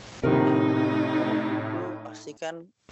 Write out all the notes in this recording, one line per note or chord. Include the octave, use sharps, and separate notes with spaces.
A#1 A2 C3 D#3 D#4 A#4